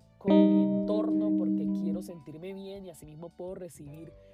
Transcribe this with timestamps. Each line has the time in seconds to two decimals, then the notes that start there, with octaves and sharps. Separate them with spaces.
0.28 G3 D#4